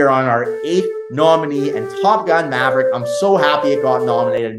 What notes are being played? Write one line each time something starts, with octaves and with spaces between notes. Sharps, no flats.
A4
A4
G4
A4
G4
A4
D5
C5
D5
C5
D5
C5
A4
A4
C5